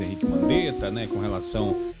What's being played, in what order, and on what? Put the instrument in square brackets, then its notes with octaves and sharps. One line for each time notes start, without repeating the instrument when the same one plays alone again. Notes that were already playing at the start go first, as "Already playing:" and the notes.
Already playing: [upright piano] D#4
B3
C#4
D#4
F#4
F4
F#4
F4